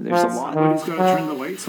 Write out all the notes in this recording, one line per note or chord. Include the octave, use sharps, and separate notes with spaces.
F3
D#3
F#3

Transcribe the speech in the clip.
There's a lot. Somebody's got to turn the lights